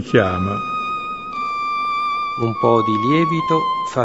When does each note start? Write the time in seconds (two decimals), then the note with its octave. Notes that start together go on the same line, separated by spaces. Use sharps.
0.11 D#6
1.34 D6
2.57 C#6
3.39 C6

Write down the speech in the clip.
chiama. Un po' di lievito fa